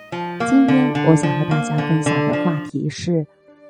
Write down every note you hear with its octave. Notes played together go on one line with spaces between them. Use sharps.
F3
A#3
D3
D3
F3
A#3
D3
D3
F3